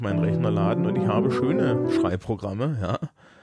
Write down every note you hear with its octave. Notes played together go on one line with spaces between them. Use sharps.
E3 D4
B2
B2
F3 D4
B2
G3
B2 F3
G3
B2 A3
B2 B3
B2 C4
B2 D4
B2 E4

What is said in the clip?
meinen Rechner laden und ich habe schöne Schreibprogramme, ja.